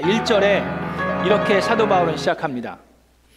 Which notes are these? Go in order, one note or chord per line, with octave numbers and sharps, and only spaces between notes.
E2 A5
E1 F#5
E5
F#3 D#5
C#3
E2
E1
F#3 C#5
C#3 D#5
C#5
E2 D#5
E1 C#5
D#5
F#3 C#5
C#3
E2 G#4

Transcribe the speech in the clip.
1절에 이렇게 사도 바울은 시작합니다.